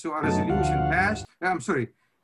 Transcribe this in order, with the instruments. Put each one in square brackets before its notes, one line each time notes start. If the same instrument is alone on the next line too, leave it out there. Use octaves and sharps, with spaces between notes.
[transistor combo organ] F#2 B2 F#3 A3 D#4 A5
D2 F3 F#4 F5 F#5
G2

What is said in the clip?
So a resolution passed, uh, I'm sorry,